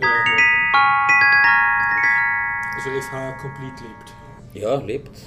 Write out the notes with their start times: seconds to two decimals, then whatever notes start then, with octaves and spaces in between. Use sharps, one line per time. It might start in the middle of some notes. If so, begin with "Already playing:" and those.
0.02 A#5 D#6 F#6 G#6 B6
0.15 A#6
0.26 C#7 F7
0.38 B6 D#7
0.74 G#5 C#6 F6
1.09 B6 D#7
1.21 G#6
1.32 G#6
1.44 A#5 C#6 F6 A#6
1.80 G#6
1.91 A#6
1.98 C#7
2.03 G#6 B6
2.15 A#5 F6